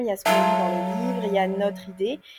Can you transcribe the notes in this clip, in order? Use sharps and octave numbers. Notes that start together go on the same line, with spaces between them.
F#3 F4 A4 E5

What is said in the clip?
il y a ce qu'on lit dans les livres, il y a notre idée,